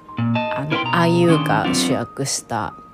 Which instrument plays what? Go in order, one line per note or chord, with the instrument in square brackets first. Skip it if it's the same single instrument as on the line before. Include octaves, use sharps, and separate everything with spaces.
[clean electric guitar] A#2
D#5 A5
E4 A#4 B4 D#5 G5 C6
B2 A#5
D#3 C#4 D4 C6
F#3 B3 C4 D4 F4